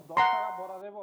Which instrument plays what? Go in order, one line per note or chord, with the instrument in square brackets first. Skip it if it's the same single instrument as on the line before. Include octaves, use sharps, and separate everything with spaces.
[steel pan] F#5 A#5 C6